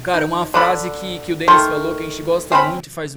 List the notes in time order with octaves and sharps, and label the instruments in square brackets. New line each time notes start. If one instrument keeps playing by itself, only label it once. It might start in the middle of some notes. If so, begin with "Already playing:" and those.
[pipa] D#4
D3 D4 B5
D#3 A3 A#4 C6
C4 C#4 B4 B5